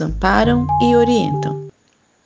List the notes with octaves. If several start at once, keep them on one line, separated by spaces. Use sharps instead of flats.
G#1
F2 D3 C6
G#5
D3 G4